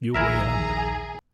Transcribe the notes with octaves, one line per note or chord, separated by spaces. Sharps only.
A#1 D#2 E4 G#4 A#4 E5 A#5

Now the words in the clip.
요구해야 한다.